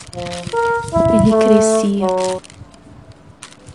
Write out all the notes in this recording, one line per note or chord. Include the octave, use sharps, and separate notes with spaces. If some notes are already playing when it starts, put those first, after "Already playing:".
F3
A#4
E4
A3
F#3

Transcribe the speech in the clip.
ele crescia